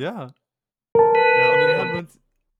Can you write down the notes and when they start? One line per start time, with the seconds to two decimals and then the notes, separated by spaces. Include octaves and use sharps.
0.95 A#4 A5
1.15 B4